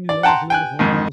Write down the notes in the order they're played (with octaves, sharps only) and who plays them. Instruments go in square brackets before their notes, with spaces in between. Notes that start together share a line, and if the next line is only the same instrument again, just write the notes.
[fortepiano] D5
F#5 G5 A5 A#5 C6
G5 G#5 F#6
F2 G#2 D#3